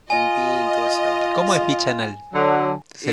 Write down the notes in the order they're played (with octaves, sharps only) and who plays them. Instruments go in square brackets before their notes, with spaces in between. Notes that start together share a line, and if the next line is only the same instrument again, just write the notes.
[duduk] F4 [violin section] D#5 [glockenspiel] G#5
[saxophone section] D3 F#3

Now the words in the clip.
pimpín, toda esa... ¿Cómo es Pichanal? Se